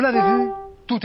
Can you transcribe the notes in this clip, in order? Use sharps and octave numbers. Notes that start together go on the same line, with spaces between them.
G4